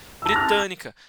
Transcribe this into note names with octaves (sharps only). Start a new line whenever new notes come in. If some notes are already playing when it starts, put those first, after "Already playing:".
A5 E6 F6 A6 A#6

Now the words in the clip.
Britânica.